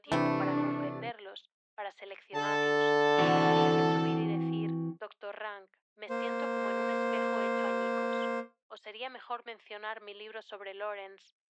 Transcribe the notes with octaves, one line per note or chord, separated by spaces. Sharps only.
C3 E3 A3 D4 E4 G4
D3 A4 A5
E3 C4 F#4
A#3 C5